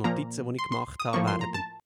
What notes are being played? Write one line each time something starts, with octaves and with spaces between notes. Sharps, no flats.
A#2 F3 A#3 A#5
C6
C6
D#6
A2 F3 A#3 C#6
C6
A#5
A5